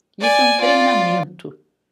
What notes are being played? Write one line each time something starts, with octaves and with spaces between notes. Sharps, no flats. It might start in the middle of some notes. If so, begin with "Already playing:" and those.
D5 G#5
F4 D5